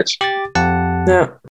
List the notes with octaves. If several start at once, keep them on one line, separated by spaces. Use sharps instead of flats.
G4 D6 A6
F2 G4 F#5 A5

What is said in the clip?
ist. Ja.